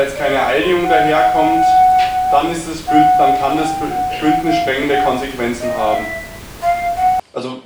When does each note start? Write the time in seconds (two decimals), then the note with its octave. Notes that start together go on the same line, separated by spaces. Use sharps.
0.15 D5
0.38 C#5
0.61 C5
0.83 F#5
1.17 F#5
2.87 F#5
3.49 F#5
3.56 G5
3.89 F#5
4.24 F#5
4.46 F5
4.69 E5
4.91 F#5
5.60 D#5
5.78 F#5
5.86 F5
5.95 E5
6.62 F5
6.96 F#5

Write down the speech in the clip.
jetzt keine Einigung daherkommt, dann, ist das dann kann das Bündnis sprengende Konsequenzen haben. Also